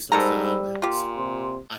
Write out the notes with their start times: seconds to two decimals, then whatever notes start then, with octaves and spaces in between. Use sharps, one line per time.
0.12 G#2 G3 A4 A#4 C5 A#5 B5 E6
0.82 A#2 F4 G4 C6
1.17 C3